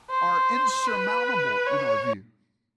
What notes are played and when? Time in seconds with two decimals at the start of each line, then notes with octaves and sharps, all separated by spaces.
0.10 C5
0.88 B4
1.66 C#5